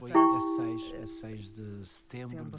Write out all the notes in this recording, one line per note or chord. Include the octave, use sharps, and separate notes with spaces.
E4 G4 G5 C#6